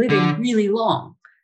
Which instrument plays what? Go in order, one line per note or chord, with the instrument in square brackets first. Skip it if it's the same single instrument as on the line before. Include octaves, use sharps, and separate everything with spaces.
[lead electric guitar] D3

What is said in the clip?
living really long,